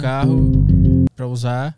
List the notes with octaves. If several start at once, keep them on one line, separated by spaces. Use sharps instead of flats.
C3
G1
G1
F2
C3